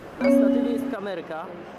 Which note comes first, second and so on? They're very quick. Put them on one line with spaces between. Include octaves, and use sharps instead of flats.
B3 C#5 C#4